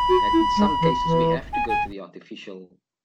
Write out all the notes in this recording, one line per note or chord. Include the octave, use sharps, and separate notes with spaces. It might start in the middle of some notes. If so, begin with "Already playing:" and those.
Already playing: B5
F#4
E4
G#3
E3
E3
G#5
G#5